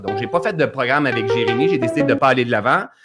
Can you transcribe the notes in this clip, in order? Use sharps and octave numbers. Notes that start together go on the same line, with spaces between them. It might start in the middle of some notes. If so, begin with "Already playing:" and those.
G4
G4
A#4
G4
E4
C#4